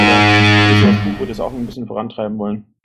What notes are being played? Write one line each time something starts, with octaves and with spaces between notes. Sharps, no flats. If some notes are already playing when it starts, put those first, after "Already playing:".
Already playing: G#2